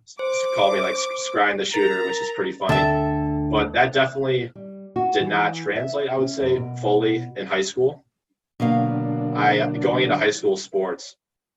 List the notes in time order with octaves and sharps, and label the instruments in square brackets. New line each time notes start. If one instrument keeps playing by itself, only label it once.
[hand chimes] C5 [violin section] D6
[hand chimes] A#4 A6 B6 [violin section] A#5
[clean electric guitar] D2 D3 G5 [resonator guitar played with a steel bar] A4 E5
[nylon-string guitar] G3
F#4
E3
E5
C#4
F#2
B2
[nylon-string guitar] B2 A#3 F5 [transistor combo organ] D3 F#3 D4